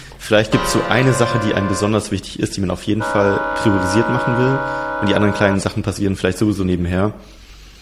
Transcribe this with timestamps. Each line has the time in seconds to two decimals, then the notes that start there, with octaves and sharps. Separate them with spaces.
0.52 C#3 F3 G3 F4 B4 C5 D5
3.00 C#4 D#4 B4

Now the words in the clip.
vielleicht gibt es so eine Sache, die einem besonders wichtig ist, die man auf jeden Fall priorisiert machen will. Und die anderen kleinen Sachen passieren vielleicht sowieso nebenher.